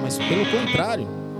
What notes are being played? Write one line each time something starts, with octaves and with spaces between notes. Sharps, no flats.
A2 D#4
B2 C#4
B3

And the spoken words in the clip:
mas pelo contrário,